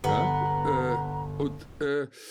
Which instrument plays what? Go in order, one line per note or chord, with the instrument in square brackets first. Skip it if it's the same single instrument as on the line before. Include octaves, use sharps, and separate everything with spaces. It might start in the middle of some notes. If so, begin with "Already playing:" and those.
[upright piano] G1 [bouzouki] B3 [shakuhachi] A#5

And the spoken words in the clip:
Ja? Äh, und äh,